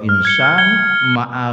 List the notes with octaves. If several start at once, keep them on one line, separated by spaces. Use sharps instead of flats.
F6
G#6 C#7 G7
F6
G#6 C#7 G7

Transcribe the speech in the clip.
insan ma'a